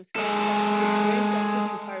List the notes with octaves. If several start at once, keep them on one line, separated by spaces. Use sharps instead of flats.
G#3 A4